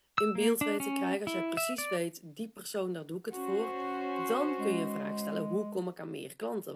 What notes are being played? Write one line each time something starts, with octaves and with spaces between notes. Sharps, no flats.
E6
A#3
D4
C#4
E4
E5
D5
C#4 F#4 C5
G#3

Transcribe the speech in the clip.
in beeld weet te krijgen, als jij precies weet, die persoon, daar doe ik het voor, dan kun je een vraag stellen, hoe kom ik aan meer klanten?